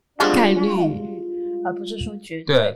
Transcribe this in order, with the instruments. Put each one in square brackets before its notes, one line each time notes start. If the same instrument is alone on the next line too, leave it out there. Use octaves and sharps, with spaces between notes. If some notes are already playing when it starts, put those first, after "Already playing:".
[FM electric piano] G3 G#3 F4 [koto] C4 D4 F#4